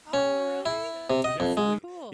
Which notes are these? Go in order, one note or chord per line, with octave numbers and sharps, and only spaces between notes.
C#4
E4
C3
D#5
F2
G#3